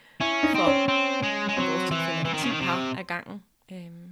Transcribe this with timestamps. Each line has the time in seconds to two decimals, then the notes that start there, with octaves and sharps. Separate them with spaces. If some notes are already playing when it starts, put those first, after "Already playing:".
0.20 C#4 E4
0.43 D#4
0.55 C4
0.67 C#4
0.88 C4
1.23 G#3
1.48 G#3
1.56 F#3 C4
1.91 E3
2.25 E3
2.34 D#3
2.42 C#3
2.51 D#3
2.59 C3